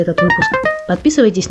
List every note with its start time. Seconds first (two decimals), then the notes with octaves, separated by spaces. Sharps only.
0.18 D5
0.30 A#5
0.42 A5
0.54 C5
0.65 D#5